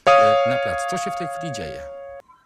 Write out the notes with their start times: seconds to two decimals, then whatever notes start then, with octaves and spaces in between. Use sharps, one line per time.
0.07 C#5 F5 D#6